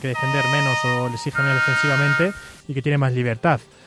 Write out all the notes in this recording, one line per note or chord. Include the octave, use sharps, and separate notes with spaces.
D#5 A#5
D#4 F6